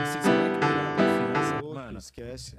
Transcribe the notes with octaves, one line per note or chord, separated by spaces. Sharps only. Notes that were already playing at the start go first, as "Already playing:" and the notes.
Already playing: D3
G3 B3 E4
D3
G3 B3 E4
D3